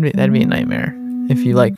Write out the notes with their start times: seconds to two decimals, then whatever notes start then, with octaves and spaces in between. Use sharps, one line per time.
0.14 G3
0.31 A3
0.43 B3
1.30 B3
1.51 G3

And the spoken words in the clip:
be that'd be a nightmare if you like